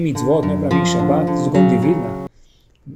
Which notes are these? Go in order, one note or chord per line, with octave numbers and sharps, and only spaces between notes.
D3
F#2
F#2 F3
D3
D3
C#3 F#3
C#3